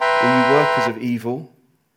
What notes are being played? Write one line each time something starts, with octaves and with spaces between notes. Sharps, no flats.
B4 E5 G5 A#5 C6